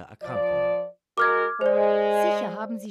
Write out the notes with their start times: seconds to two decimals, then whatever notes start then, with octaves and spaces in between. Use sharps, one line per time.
0.23 F3 D5
1.18 G#3 F#4 A#4 D6 F6 G#6
1.61 G#3 C5 D5